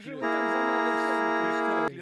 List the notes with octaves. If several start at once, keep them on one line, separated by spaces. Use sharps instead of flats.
A#3 E4 G#4 A#5